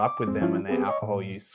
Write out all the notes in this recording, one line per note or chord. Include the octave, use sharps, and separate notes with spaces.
D6
F2 G#3 C4
F3 C#4 E4 F4
B3 C4 G4 G#4
C#5 D#5 C#6
A2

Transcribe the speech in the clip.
up with them and their alcohol use